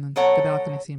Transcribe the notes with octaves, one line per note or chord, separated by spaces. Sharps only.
B2 F#3 A4 C#5 F#5